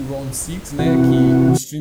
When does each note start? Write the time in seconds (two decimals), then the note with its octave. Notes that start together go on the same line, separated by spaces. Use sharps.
0.79 C3 E3 F#4